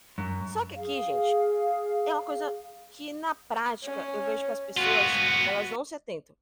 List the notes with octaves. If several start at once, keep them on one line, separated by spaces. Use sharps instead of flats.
F#2
G#4 F5
C#4
B3 F4 F#4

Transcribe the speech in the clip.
Só que aqui, gente, é uma coisa que na prática eu vejo que as pessoas elas não se atentam.